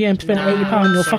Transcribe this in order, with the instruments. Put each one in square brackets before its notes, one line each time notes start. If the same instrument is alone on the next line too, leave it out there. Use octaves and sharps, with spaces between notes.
[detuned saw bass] G3
[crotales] E6 G6